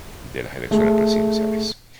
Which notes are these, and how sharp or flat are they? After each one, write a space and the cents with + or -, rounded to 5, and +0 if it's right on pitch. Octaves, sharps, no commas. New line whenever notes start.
A3 +0 G#4 +0